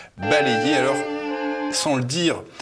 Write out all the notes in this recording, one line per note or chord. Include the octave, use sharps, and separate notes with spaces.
D4 A4 F5 G5
C5 G#5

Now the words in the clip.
balayé. Alors sans le dire